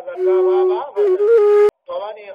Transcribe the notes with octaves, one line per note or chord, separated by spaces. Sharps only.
F#4
G#4
F#4
G#4
A#4
G#4